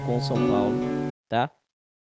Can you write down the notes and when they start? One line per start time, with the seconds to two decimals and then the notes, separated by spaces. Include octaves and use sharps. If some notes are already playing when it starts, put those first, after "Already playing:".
Already playing: C#3
0.35 F#3 B3 D4
0.82 D3